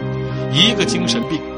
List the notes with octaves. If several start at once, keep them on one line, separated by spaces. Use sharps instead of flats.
C2
C2
G#3
A#2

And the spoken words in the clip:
一个精神病，